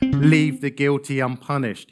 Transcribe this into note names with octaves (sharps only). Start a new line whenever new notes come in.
C4
C#3
C4